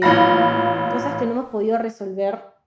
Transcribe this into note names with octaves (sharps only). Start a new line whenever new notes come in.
A1 A#2 F5 B5 A#6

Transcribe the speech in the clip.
cosas que no hemos podido resolver